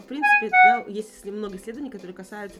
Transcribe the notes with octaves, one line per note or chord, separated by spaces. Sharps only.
G#5
F#5